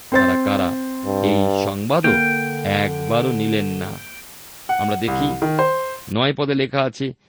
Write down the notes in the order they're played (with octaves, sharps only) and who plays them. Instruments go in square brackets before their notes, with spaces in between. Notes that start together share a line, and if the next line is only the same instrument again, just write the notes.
[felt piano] C4 C5 A6
[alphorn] G2
[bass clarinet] D3 [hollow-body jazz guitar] A#3 [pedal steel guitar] G5
[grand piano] F#5
C2
D#3
C5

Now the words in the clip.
তারা কারা? এই সংবাদও একবারও নিলেন না। আমরা দেখি, নয় পদে লেখা আছে,